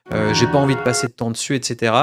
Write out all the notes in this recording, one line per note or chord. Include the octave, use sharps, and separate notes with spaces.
E2 D3 G3 F#4 E5 A#5
G#4 F5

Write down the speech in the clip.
j'ai pas envie de passer de temps dessus, etc.